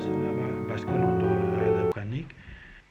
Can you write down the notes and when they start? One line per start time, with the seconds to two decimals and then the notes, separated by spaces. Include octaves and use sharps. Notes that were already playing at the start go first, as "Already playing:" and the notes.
Already playing: G2 D3 F#3 A#3 D#4
0.87 F2 C#3 F3 F#4
1.24 G4
1.61 A4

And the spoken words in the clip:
zela, ba, Baskalondoa daukanik,